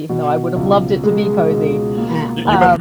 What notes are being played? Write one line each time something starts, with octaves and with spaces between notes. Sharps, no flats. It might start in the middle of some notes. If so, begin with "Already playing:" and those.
B2
C#2
G#3
B2
A#3
D#2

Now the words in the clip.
even though I would have loved it to be cozy. Mm, you, you mentioned